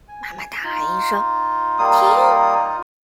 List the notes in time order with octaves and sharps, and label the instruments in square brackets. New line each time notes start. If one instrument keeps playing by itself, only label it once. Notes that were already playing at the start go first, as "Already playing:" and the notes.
[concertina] G#5
D#4 F4
[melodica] G3 A#3 D#6